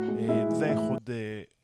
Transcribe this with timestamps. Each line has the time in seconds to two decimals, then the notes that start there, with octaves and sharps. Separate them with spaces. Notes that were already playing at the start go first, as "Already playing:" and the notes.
Already playing: A2 F#4
0.08 G#3
0.29 G#3 E4
0.49 E3
0.69 A2 E4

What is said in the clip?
ε, δέχονται